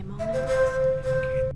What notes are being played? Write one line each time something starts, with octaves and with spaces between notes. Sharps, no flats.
E5
C5
C5
C5